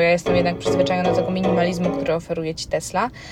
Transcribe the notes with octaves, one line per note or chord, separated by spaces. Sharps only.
A2 F#3 A3 C#4 G#4
A2 F#3 A3 C#4 G#4
A2 E3 B3 D#4 F#4
A2 E3 B3 D#4 F#4
D#3 G#3 C#4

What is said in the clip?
Ja jestem jednak przyzwyczajona do tego minimalizmu, który oferuje Ci Tesla.